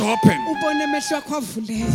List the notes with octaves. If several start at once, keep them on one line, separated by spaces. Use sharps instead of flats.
A5
G#5